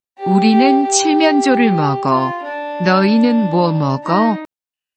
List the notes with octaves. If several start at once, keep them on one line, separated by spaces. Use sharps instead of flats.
G4
G4
G4
F4
D4
D#4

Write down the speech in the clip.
우리는 칠면조를 먹어. 너희는 뭐 먹어?